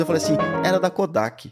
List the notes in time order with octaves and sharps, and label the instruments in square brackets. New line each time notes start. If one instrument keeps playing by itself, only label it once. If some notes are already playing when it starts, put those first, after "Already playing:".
Already playing: [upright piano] D#4
G2
G#3 D#5
E3 C#5
C#4 A#4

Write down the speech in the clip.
Eu falei assim, era da Kodak.